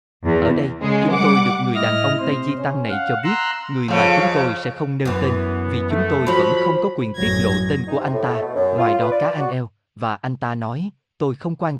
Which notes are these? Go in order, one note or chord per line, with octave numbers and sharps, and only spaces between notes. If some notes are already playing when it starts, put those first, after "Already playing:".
E2
C#3 G#3 G#4
G3 F#5 D6
A2 E4 D#5 F6 A#6
C3 C5
C#4
F5 F#5
A#5 C6 E6 F#6
F2 C#3
F#2 E3 B3
A3
F3 F#3 B5
A1 F#2 F#3 G#6 A#6
D#4
C3
A2
A3
B2
F#2
F4
B4
D5
F#4